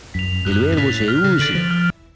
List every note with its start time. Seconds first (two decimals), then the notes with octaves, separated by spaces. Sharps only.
0.14 F#2 B6 F7
0.45 F#2 F#6
0.72 G#2
0.77 A2 B6 F7
1.08 F6
1.24 C#3
1.39 D3 A6 D7 F#7
1.55 F3
1.71 F6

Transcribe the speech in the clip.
El verbo seduce.